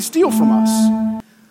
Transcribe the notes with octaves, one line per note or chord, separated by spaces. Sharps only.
A3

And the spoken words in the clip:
steal from us.